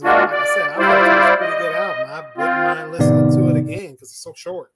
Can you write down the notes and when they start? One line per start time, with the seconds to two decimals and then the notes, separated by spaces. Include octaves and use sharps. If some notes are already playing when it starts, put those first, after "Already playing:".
0.04 G#3 A#3 D4 F4 F#4
0.32 D5
0.79 G3 E4 F4 C5 D5
1.41 D#5
2.38 C4 F4
2.99 A2 C3 D#3 B3 D#4 D5